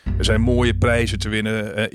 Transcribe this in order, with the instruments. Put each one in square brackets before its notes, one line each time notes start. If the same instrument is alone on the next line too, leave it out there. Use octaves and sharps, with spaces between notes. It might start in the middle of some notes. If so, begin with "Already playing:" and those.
[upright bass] A#1 F#2